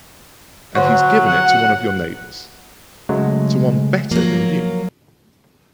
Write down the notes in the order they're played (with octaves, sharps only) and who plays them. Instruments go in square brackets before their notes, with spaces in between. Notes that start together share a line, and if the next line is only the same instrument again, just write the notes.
[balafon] D3 C#5 C#6 [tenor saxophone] F#3 [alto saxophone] F#4
[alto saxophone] F#4 [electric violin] F#5
[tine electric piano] C#3 G#3 A3 [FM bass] F#3
[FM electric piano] F3 [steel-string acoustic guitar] F#3 A#3